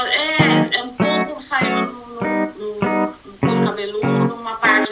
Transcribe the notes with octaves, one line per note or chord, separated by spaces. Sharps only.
D#3 F#3 A#3 D#4 G#4
F#3 A3 C#4 F#4
F#3 A3 C#4 F#4
G3 B3 D#4
G3 B3 D#4
C#3 F#3 A#3
C#3 F#3 A#3
C4 D#4 G#4 C#5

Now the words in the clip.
é, é um pouco saiu no, no, no- no couro cabeludo, uma parte